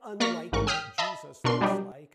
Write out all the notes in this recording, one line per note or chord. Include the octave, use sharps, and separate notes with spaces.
A#3 D5 C#6 F6 A#6 B6
A1 G#2 A#4 C#6
G5 D#6 F6 G6 B6
D#5 E5 A5 B5
B2 D4 A#4 C6
F#3 G3 D4 D#4 G4